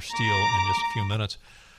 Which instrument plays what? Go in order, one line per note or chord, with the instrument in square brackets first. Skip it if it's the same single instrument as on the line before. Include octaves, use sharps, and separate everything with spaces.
[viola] A#5 D6